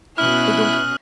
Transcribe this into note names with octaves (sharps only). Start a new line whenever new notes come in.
B2 C#4 E4 D#6 F6 F#6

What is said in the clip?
Et donc,